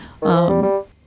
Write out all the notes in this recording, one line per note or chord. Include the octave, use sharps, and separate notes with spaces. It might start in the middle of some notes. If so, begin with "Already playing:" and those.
D#3
F3
G3
G3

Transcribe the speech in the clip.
um,